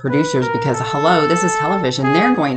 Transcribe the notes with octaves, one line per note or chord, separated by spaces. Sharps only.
B4
A#4
A4
G#4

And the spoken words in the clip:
producers, because hello, this is television. They're going